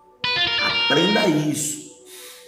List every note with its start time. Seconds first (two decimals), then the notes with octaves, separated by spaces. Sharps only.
0.25 B4
0.36 F4
0.48 A#4
0.59 D5
0.71 A#4